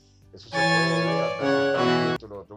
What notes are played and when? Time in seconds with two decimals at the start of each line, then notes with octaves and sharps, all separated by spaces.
0.54 E3 C#5 G#5 A6
1.05 D5
1.42 C#3 C#5 F#5
1.76 B2 E3 F#4